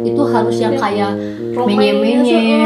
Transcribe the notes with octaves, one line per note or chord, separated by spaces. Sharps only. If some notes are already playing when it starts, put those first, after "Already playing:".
Already playing: A#2
G#2
A#2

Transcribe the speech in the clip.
itu harus yang Ya, kayak menye-menye